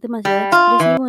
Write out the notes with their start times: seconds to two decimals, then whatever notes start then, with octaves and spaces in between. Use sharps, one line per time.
0.25 G3
0.52 F4
0.80 E3